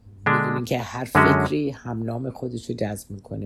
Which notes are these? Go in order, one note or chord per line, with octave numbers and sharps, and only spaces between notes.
D3 G#3 D4
F#2 D3 G#3 C#4 F#4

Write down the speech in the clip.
می‌دونین که هر فکری هم نام خودش رو جذب می‌کنه.